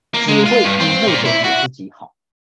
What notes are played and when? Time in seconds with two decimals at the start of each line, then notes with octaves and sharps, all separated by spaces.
0.14 A#3
0.28 G#3
0.46 F4
0.64 G2
0.80 C4
1.07 A#2
1.25 E4
1.44 F#4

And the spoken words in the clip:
只会一昧的写自己好。